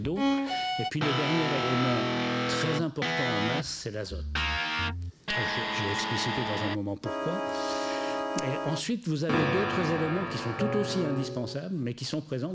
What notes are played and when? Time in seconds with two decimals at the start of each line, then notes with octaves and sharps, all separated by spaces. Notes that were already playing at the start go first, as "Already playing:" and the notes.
0.17 C#4
0.48 F#5
1.02 B2 E4
3.02 E3 B3
4.11 D2
4.36 D#3 A#3
4.79 F2
5.28 A2 G#3
7.04 C#4 D#4 E4 G#4
9.29 G1 A2 B3 F4
10.59 B2 G#4 C#5